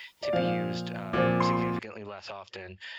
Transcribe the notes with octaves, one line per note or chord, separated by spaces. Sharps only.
D5
A#2 F3 F5
A#2 F3 D6
C6